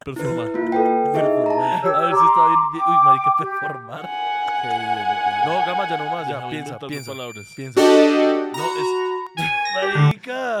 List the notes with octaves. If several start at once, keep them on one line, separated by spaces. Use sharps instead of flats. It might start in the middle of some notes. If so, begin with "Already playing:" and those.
E4 B4
E4
A#3 F4
A4 B4 G5
D#4 E4 G4 G#4 D#5 E5
A5 A#5
G4 C#5 E6
A#5 C6 D6
G5 D6
G4
F#5 G#5
D7
D4 F#4 G4 A4 D5 D#5
F#4 A#5
G#5
A#6
G4
D3